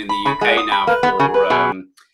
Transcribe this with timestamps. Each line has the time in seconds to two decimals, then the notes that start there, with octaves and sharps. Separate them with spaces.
0.09 B5
0.25 C#3 B5
0.41 G#3 F#5
0.57 D#6
0.72 B5
0.87 A#3 B4
1.03 B3 B5
1.20 C#3 G#4
1.34 B4
1.50 B2 G#4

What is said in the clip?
in the UK now for um,